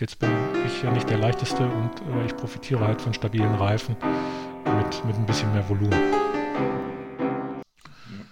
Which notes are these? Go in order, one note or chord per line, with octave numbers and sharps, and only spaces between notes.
C2 C3 D#3 G4
F4
C2 C3 D#3 F#4
G4
F#4
E2 C#3 E3 F#4
E4
E2 C#3 E3
E2 C3 D#3
E2 C3 D#3 F#4
F2 C3 D#3
F2 C3 D#3 F#4
D2 D3
D2 D3 G4
G#4
D4
C#2 C3 E3
C#2 C3 E3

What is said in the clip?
Jetzt bin ich ja nicht der leichteste und äh, ich profitiere halt von stabilen Reifen mit, mit ein bisschen mehr Volumen. Hm.